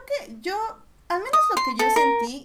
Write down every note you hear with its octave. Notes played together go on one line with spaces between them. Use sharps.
D#6
C6
A4
A#4